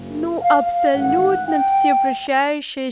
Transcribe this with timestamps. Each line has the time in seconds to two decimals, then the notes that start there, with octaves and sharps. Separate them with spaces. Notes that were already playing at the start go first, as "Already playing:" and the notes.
Already playing: F#1 F#2 C#3
0.42 F5
0.94 A1 G#2 D#3 F#5
1.47 G5